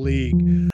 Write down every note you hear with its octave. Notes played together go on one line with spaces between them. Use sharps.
D#2
F3